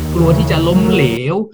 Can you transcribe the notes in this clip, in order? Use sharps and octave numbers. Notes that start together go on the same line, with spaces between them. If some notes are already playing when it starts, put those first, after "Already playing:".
Already playing: D#2
C#3 E3
F#3 A#3